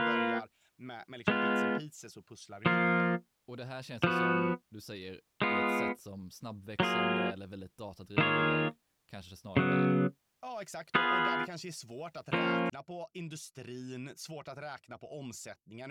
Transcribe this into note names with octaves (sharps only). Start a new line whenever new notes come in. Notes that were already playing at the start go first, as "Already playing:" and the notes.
Already playing: A#3 F4 B4
G#3 B3 F4
F3 A#3 F4
F3 B3 F#4
G#3 B3 F4
F#3 A#3 F4 G#4
D#3 A#3 F4 G#4 C#5
C#3 F#3 B3
B3 F4 G#4 B4
F3 A#3 C#4 F4